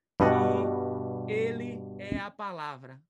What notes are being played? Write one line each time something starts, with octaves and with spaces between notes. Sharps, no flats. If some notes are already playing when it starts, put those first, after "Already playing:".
G2 B2 G3 D#5 F#5